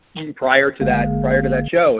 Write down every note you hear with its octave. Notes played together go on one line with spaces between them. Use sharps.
G#1 D3 G#3 A#3 G#4 F5